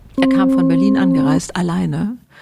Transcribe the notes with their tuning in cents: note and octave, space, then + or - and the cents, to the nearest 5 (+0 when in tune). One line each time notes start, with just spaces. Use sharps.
C4 +25